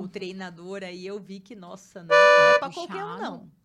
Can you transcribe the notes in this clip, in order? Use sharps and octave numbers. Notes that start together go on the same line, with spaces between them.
B4 D5